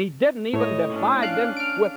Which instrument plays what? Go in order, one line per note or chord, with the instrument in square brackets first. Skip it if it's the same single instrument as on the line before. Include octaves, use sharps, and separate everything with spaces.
[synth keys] A2 [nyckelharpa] C#5 D#5
[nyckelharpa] C#4 D4
[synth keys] F5 F#6 D7
F6 D7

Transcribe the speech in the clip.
he didn't even divide them with